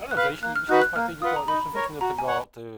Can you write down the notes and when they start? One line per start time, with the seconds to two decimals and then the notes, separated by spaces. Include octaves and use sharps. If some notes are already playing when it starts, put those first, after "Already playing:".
0.11 F#6
0.16 B4 F5 F6
0.42 A#3 F#6
0.56 F6
0.69 D#4 F#4 B4 F#6
0.82 F#6
0.96 A#3 F6
1.22 F4 B4 F#5 D#6
1.36 A#5
1.48 D#4 B5
1.74 A#4 C#5
2.01 F#4 A#5
2.18 G#5
2.27 C#5 F#5